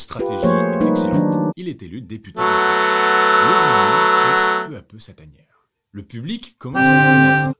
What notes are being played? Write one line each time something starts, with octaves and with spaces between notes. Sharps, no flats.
F4 G4 B4
F3 A3 A#3 G#4 C5 C#5
G3 A#3 D#4 B4
D#3 F#3 D4
F#3 A3 B3
D3 C4 G4